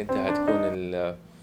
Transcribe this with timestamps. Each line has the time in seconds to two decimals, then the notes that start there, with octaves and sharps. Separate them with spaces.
0.09 C4
0.28 D4
0.48 D#4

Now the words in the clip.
أنت هتكون